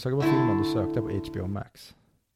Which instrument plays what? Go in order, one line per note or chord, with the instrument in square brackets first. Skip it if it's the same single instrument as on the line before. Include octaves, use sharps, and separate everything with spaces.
[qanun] D3 A3 E4 A5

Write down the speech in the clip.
sökte på filmen då sökte jag på HBO Max.